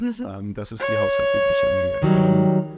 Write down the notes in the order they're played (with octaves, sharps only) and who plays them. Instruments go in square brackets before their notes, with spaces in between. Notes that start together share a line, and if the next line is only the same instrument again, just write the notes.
[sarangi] C#5
[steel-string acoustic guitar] D#3 F#3 G3